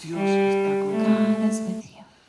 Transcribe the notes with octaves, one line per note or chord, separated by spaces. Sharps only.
G3
A3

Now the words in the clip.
Dios está contigo. God is with you.